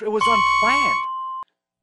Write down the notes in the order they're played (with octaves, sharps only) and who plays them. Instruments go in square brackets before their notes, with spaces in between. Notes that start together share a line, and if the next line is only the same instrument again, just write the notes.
[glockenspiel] C6 F#7 [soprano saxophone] C#6